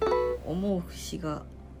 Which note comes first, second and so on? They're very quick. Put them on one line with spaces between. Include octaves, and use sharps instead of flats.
A4 F#4 B4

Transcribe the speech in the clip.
思う節が